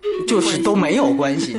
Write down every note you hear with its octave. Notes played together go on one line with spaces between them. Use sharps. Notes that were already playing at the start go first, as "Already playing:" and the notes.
G#4
F#4
F#4
E4
E4
D4
C#4
C#4
E4